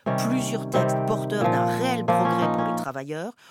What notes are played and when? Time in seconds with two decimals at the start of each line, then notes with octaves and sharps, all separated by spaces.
0.06 C3 D#3 G3 C#4
0.73 C3 D#3 G3 C4
1.41 A#2 F3
2.08 A#2 F3 A#3
2.25 C#4
2.42 D#4
2.58 C#4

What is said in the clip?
plusieurs textes porteurs d'un réel progrès pour les travailleurs